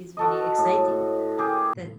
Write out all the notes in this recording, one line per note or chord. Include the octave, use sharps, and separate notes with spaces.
F#4 A4 D#5
A2
G4 G#4 A#4